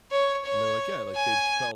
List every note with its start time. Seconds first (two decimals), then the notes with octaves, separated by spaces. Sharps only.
0.11 C#5
0.45 C#5
1.15 G#5